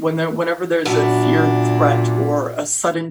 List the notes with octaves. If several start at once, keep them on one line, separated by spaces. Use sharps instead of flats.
F#2 A#2 B3 D4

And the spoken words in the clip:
when there, whenever there's a feared threat or a sudden